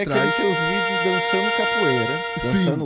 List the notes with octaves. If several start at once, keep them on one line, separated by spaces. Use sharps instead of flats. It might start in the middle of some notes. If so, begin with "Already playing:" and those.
A#4 F5